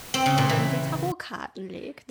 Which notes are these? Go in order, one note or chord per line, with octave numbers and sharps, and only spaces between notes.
C4
C#3
A#2
E3